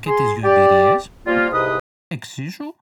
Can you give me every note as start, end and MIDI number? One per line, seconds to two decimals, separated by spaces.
0.06 0.33 68
0.06 0.33 84
0.43 0.95 67
0.43 0.95 74
1.26 1.48 53
1.26 1.48 55
1.26 1.48 58
1.26 1.48 65
1.52 1.77 36
1.52 1.77 44
1.52 1.77 48
1.52 1.77 71
1.52 1.77 75
1.52 1.77 87